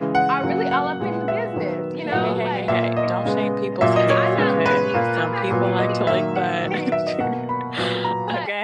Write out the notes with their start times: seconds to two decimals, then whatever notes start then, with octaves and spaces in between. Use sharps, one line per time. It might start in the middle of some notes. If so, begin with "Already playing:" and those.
Already playing: C#3 E3 G#3
0.15 F#5
0.44 C#3 F#3 A#3
0.71 F#5
1.00 A#2 G#3 B3
1.28 E5
1.56 D#3 F#3 B3
2.12 A#2 F#3 B3 F#5
2.68 A#2 A#3 E5
2.83 E5
2.96 D#5
3.25 C#3 G#3 B3
3.81 A#2 F#3 A#3 E5
3.96 D#5
4.10 C#5
4.38 C#3 G#3 B3
4.66 B4
4.94 A#2 A#3
5.51 A#2 F#3 B3
5.79 D#5
6.07 D#3 F#3 A#3 E5
6.36 F#5
6.64 D#3 F#3 B3
6.92 E5
7.07 D#5
7.20 B2 A#3 F#5
7.49 B5
7.77 A#2 F#3 B3
8.04 A#5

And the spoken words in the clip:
are really all up in the business. You know, hey, hey, like, hey, hey! Don't shame people's kinks, okay? Some people like to lick butt. But okay.